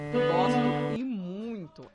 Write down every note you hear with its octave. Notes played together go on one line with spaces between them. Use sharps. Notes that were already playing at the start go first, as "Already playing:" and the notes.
Already playing: D3
B3